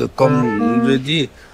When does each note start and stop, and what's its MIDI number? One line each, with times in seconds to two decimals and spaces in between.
0.20 0.37 50
0.41 0.53 69
0.58 0.92 58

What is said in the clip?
comme je dis,